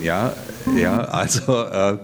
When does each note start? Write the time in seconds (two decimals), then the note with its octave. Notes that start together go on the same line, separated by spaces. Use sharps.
0.67 C4
0.75 A#3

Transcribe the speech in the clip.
Ja, ja, also äh,